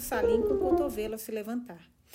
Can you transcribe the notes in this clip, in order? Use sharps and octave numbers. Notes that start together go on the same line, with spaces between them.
B4
A#4
A4
G#4
G4
F#4
F4